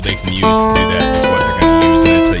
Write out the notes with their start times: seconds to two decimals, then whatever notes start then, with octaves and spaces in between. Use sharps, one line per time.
0.09 C6
0.27 C6
0.43 A3
0.75 D5
1.00 C4
1.24 B4
1.41 G#5
1.62 E4
1.82 C5
2.05 E5